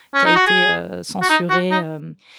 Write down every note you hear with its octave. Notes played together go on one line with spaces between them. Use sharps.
C#4
D#4
F#4
G#4
F#4
D#4
F#4
D#4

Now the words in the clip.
qui a été euh, censurée euh,